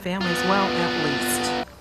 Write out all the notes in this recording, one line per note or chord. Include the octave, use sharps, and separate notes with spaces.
B3 F4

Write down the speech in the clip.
families well at least